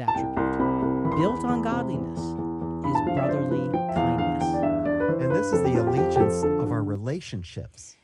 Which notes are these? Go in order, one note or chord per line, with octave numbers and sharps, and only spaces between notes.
A5
C2 G5
C2 C6
C3 B5
C2
E3 B5
C6
B5
E2
E2
C3
E2
E2
E2
E2
G2 B5
A5
F3 F5
E5
D5
G2 C5
F3 B4
F3 G5
E5
E2 F5
D3 F5
E2 G5
D5
G2 E5
G2 D5
B4
E3 C5
C5
G2 B4
F2 A4
G4
F3 F4
G4
F2 G4
G4
F3 A4
D3 A4
D3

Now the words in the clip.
attribute built on godliness is brotherly kindness. And this is the allegiance of our relationships.